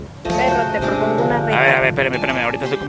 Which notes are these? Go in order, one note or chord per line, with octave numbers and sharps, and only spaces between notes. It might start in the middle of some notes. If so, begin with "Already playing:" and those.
F3 A3 D#5
C#3 F#3 C5 G5
C3 G#3 D4 D6
D3 F3
D5 G#5 A5
G4 G5 B5 C6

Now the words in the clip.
Perro, te propongo una A reta. ver, a ver, espérame, espérame. Ahorita estoy con